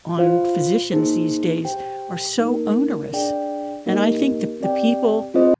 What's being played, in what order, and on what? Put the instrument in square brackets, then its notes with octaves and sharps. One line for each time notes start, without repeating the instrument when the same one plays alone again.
[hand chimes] F4 C5 F5
A#3 D#4 G#4 C5
G4 C5 G5
A#3 D#4 A#4
D4 G#4 D5 G5
A#3 D#4 G4 A#4 D#5
C4 G4 D5 G5
C4 F4 G#4 C5 D#5